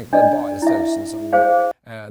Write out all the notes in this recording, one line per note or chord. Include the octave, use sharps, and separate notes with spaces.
D4 D5 D#5
E4 E5
G#4 C5 F5